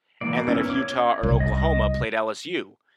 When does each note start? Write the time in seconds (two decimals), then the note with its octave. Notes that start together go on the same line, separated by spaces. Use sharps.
0.21 E3 A#3 D5
0.48 B3 C#4 E4
0.70 C#5 D6
1.23 C2
1.40 D#5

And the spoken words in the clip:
And that if Utah or Oklahoma played LSU,